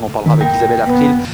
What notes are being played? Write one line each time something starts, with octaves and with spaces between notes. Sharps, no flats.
D#3 A#4
A#3 G5 A#6
B3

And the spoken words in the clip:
On en parlera avec Isabelle April,